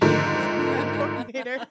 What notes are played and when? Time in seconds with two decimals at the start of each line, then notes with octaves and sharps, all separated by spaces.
0.01 F2 G#2 D3 D#3 F3 A3